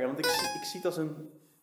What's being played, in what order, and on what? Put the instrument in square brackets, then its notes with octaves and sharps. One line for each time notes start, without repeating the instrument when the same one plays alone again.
[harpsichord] B4
G#5
A5
C5
G#5